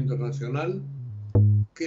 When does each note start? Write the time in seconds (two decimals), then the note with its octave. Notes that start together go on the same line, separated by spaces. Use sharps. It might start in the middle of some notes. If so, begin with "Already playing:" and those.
Already playing: C#3
0.98 B2
1.10 G#2
1.35 G#2